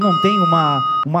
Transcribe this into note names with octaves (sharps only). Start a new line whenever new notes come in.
D#6